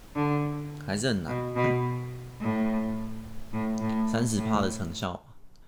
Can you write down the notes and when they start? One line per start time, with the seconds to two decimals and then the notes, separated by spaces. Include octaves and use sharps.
0.16 D3
1.28 B2
1.56 B2
2.41 A2
3.53 A2
3.81 A2
4.37 A2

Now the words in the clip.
还是很难。三十趴的成效，